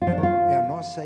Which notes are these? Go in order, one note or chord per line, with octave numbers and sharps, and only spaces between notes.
F4
F3
D4
D#3
F4